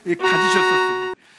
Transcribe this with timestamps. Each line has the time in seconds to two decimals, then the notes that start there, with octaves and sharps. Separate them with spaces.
0.20 F#4 A#5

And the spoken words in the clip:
가지셨었어요.